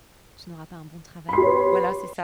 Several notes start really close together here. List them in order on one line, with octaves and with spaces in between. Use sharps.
B5 C6 G4 C#5 B4